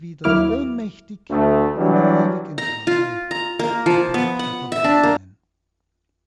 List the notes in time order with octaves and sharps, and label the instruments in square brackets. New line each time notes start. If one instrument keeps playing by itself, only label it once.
[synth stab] D#2 F#3 A#3 E4 D6 F6
[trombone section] D2 A3
E3 F#3 G3 D4
[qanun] A#5
F4
A#5
A#3
F3
B3
F#5
E5
D4
A#3